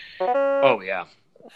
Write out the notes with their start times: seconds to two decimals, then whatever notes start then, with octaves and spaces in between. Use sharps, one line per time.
0.20 F#3
0.27 B3
0.34 C#4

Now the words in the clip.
Oh yeah,